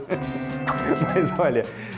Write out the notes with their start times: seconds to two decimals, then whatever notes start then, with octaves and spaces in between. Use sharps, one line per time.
0.14 D2 C3 B3 C5
0.67 E5
1.02 F#3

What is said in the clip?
Né? Mas olha,